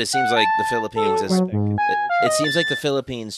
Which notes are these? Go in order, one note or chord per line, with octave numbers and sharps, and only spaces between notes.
F#5
A5
A4
F#3
G#2
G#5
F5
D#5
A6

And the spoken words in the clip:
it seems like the Philippines is. it we It, seems like the. Philippines